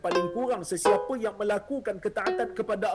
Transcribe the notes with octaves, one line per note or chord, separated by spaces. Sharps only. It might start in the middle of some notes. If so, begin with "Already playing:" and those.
F4 C5
G#4 B4 C5
F#4